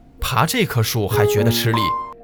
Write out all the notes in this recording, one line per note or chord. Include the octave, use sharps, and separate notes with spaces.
G#4
A#2
C6